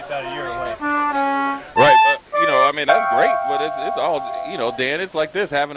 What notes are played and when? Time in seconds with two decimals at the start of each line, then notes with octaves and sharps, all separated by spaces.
0.23 F4
0.81 D4
1.13 C#4
1.77 A5
2.34 D5
2.88 E5 F5 G5 C#6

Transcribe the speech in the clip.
about a year away. Right. Uh, you know, I mean, that's great, but it's it's all you know, Dan. It's like this having